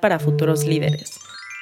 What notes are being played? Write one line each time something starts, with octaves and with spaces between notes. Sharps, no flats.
D3